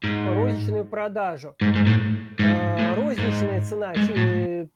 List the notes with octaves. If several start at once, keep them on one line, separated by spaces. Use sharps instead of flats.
G#2
G#2
G#2
A2
G#2
A2
G#2
G#2
A2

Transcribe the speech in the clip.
розничную продажу. А, розничная цена,